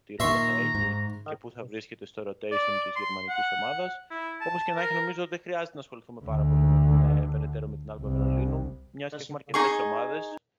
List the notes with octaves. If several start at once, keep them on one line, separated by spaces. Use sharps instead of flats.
A#2 D#3 E5 A#5 C6 C#6
G#2
D5
C6
F#5
E4
A5
A#4
D2 D3
C2
D#4 G#4 C#6